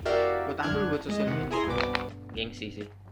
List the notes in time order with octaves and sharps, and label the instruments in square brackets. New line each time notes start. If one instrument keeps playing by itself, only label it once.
[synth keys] F#4 G4 A#4 D5 E5 F5
F#2 D3 D4 F6 F#6 G#6
G#3 D#5
C3 D#3 F#5
E4 G#4 G#5 A#5 C6 D#6
C2 B2 F#4 B4 D6